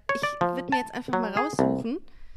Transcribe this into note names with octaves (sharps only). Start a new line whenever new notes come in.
C#5
D5
F3
A5
F#3
G#4
C2